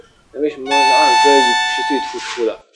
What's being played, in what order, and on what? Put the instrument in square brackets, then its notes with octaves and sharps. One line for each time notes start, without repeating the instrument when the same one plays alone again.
[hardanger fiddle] F#5 A5